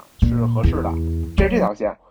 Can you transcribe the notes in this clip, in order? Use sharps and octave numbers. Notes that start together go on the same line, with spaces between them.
A#2
E2
F#3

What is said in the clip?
是合适的。这是这条线。